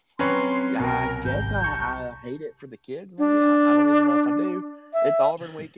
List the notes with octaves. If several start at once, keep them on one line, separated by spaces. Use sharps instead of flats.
F#3 G3 C4 C#4 B4 C#5 A#5 C6
C2 B2 A#4 G5
G#1 G6
A5 A#5 C#6
D4
E5